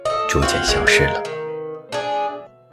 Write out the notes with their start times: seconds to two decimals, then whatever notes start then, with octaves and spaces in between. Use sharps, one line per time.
0.05 A4 D#5
0.42 C4 F4 F#4
0.69 G#3 A#3
0.87 G#3 A#3
1.25 D#3
1.92 D4 G#4